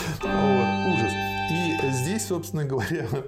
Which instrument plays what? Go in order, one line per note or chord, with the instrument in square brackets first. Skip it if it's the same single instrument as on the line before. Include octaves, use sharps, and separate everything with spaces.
[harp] G2 G4 D#6 [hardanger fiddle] G5 [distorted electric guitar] A5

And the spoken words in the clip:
Вот, ужас. И здесь, собственно говоря,